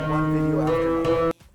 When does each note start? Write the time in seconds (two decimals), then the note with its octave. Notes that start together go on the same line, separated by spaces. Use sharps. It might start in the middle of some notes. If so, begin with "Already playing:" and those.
Already playing: D#3
0.67 E3
1.05 E3